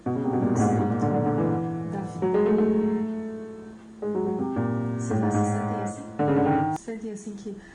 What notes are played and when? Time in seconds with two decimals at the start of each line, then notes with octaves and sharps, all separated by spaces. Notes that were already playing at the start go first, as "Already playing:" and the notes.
0.06 B2
0.15 C#3
0.24 C3
0.33 B2
0.42 A#2
0.55 A2
0.60 G#2
0.78 G#2
0.90 A#2
1.02 D3
1.14 D3
1.26 D3
1.38 E3
2.22 F#3
2.34 G#3
2.46 A3
2.58 A3
4.02 G#3
4.15 F#3
4.26 F#3
4.39 C3
4.56 A#2
5.11 A2
5.23 G#2
5.34 G#2
6.19 D3
6.28 C#3
6.36 D3
6.46 D#3